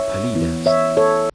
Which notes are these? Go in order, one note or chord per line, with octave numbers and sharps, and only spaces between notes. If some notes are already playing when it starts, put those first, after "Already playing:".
Already playing: C#5 E5
E3 B3 E4
C#5 E5
A4 C#5